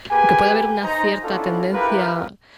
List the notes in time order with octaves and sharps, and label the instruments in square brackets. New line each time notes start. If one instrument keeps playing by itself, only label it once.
[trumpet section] A#3 G4 G#4 B4 G#5
D#4 C5 A#5
B3 C#4 D4 E4 F4 A4
E4 F4 G4 A#4 B4